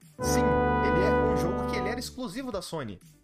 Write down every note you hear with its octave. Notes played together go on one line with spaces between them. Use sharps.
D2 D3 G3 B3 B4